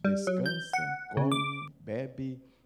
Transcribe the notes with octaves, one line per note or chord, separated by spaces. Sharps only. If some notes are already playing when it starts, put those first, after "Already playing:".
G3
F#3
G6
F#5
C#3
D6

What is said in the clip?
Descansa, come, bebe